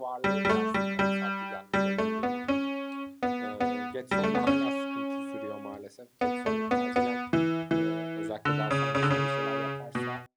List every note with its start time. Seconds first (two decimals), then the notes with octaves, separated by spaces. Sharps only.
0.24 G3
0.45 G3
0.49 A3
0.74 G3
0.99 G3
1.74 G3
1.98 A3
2.23 B3
2.48 C#4
3.23 B3
3.60 B3
4.11 G3
4.23 A3
4.35 B3
4.47 C#4
6.21 B3
6.46 A3
6.71 B3
6.96 B3
7.33 E3
7.71 E3
8.45 D3
8.71 C#3
8.95 C#3
9.03 D3
9.10 C#3
9.95 B2